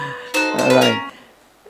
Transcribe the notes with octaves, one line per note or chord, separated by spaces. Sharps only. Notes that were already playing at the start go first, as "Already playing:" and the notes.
Already playing: B3
D#4 F#4 A4 C5
C5
B4
C#4 A#4